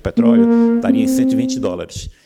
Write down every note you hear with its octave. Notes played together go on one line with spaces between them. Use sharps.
A#3
C4